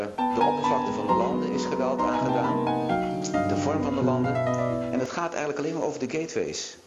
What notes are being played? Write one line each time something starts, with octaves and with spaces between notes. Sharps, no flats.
B3 G5 A5
D3 G#5 A#5
B3 A5 B5
G#3
F#3 A#5 C6
B3
B3
B3
D#4 A#5 C6
G#5 A#5
C3
G5 A5
A#3 A5 B5
D#4 F#5 G#5
F#3 F5 G5
D3
G2 D#5 F5
D3
B3
B2
B2 F5
E5
B3 D#5
D5 E5
E4